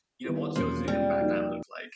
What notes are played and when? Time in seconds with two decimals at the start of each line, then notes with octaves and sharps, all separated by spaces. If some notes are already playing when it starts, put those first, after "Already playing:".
0.24 D#3 G3 B3 E4 G4
0.55 E2 B2 F3 F#3 A#3 C#4
0.88 B2 G3 G#3 C#4 F4
1.20 F3 A#3 D#4 F#4